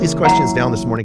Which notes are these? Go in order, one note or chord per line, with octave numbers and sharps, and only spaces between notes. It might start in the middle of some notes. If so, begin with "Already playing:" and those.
Already playing: C#3 E3 A#3 C#4
A#2 F#3 C#4 E4 F#5 A#5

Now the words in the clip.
these questions down this morning